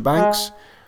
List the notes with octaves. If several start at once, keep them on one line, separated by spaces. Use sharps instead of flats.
G#3